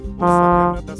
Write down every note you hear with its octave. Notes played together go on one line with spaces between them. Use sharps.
F3